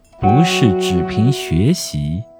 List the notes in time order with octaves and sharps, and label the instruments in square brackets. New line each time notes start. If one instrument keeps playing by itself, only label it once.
[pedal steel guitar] F#3 [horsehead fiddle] F#4 [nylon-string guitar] F#5 G5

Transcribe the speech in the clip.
不是只凭学习